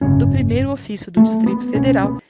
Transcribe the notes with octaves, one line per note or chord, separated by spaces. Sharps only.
G#1 F#2 C#3 C#4
A3
B3
C#2 B2 C#4
B3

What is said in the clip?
do primeiro ofício do Distrito Federal,